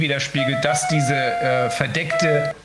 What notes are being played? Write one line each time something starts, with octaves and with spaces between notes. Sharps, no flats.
E5
E5
F#5
F#5
E5
F5
E5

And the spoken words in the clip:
widerspiegelt, dass diese äh, verdeckte